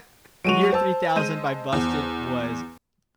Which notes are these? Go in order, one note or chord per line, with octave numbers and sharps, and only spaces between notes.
F#3 G#3 F#4 D7 D#7 F7
C5 A5 E6
G#3 G6 D#7
E2